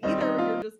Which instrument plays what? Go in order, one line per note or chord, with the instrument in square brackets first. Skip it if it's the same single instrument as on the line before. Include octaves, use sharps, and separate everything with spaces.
[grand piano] D#3 G3 C4 [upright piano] D#4
[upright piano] D#4
F4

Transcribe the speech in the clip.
Either you're just